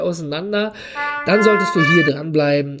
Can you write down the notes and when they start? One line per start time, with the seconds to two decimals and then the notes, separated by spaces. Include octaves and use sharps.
0.96 D4
1.30 F4
1.77 D5